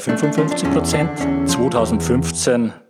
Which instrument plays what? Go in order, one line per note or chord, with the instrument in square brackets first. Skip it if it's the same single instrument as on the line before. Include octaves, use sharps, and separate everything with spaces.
[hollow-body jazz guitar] A3 D4
D4
F3 C#4
D4
E2 C#4
D3 D4
E2 C#4
F3
E2